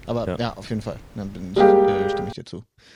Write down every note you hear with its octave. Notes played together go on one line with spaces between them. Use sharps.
G3 G#3 A#3 G4